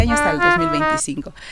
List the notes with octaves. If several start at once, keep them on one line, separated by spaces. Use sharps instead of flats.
D4
F4
E4
D#4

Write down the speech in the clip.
año hasta el 2025.